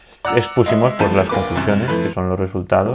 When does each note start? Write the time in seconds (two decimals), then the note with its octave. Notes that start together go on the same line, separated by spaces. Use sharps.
0.25 D5 F#5 A#5 E6
0.66 G#3 D#5 E5
0.99 E2 F3 G3 A3 A5 D#7
1.29 D2 A#3 B4 D6
1.56 F#2 C3
1.88 F2 E3 A3 B4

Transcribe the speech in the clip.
expusimos pues las conclusiones que son los resultados.